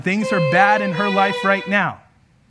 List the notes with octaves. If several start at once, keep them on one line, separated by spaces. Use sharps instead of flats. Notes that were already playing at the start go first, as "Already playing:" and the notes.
C5
B4